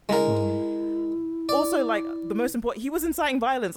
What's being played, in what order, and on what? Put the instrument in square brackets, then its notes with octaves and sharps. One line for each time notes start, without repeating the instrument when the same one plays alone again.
[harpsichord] G#3 A#4 [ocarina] E4
[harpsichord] D5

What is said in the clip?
And also like the most important he was inciting violence.